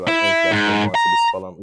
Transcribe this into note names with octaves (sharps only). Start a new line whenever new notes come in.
E4
G#2
A#5